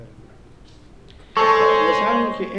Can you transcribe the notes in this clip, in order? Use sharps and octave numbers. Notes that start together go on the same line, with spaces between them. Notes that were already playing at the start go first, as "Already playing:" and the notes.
G#3 A4 C5 C#5 C#6